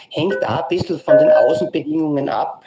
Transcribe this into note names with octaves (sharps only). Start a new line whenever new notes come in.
F4 C5
F4 C5 D#5
D#5
C#5